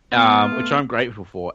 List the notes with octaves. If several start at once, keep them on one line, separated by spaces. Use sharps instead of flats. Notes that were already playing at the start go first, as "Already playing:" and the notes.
B3 F4
A3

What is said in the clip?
Um, which I'm grateful for.